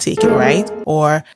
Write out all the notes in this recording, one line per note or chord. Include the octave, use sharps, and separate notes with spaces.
A4
A#3
G#3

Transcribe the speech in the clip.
take it right, or